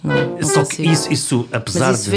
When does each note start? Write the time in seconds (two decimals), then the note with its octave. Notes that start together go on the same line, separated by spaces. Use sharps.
0.10 A#2 F3 A#3 B4
0.48 G4
0.84 F#2 D#3 F#3 A3 C4 G#4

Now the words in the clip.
Não. não Só consigo. que isso, isso apesar Mas isso de.